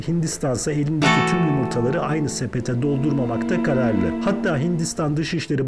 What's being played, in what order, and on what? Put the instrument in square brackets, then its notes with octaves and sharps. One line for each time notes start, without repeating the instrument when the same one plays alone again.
[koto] E3 A3 F#4 A4
[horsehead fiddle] A#3 E4